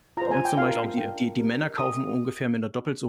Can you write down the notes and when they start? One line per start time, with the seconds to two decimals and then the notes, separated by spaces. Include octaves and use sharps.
0.17 F4 G#4 C5 A#5
0.31 G#5
0.45 G5
0.57 D4 F4 A#4 F5
0.98 D4 F4 A#4 G5
1.38 D4 G4 A#4
1.78 D4 G4 A#4 D#6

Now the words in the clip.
Bei ja, uns zum Beispiel, die, die, die Männer kaufen ungefähr mit einer doppelt so